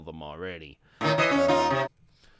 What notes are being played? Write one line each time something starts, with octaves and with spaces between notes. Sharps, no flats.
A2 D#3
E3 D#5
C#4
D#4 F4
C3